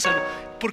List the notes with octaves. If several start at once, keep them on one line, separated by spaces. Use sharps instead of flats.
D#3 F#3 B3 D#4 C#5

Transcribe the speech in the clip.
salud. ¿Por